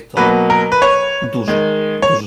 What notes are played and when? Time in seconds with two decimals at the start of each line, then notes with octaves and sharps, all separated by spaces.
0.17 B2 F#3 A#3 B4
0.50 A#4
0.72 B4
0.82 C#5
1.48 D#3 G#3
2.02 C#5